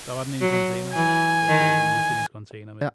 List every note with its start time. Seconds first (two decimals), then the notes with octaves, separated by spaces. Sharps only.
0.41 F#3
0.94 E3 G#5
1.48 D#3